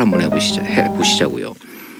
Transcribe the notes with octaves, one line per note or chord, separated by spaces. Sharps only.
G#2 C5
G#2 D#5
G3
G#2
G5
G3
G#5
G#2